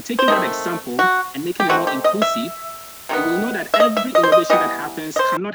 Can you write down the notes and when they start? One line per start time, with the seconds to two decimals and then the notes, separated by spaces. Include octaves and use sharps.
0.19 C5
0.28 D#3 A3 C4 D#5
0.99 F#4
1.60 G4
1.68 D#3 A3 C4 F#4
1.87 G4
2.04 D#5
2.22 E5
3.09 C3 D#3 G3 B3
3.74 E5
3.80 D#5
3.97 E5
4.15 D#5
4.23 C5
4.32 D#5
4.50 E3 G3 B3 D#5
5.16 D#5
5.19 C5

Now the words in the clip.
taking that example and making it more inclusive, you will know that every innovation that happens cannot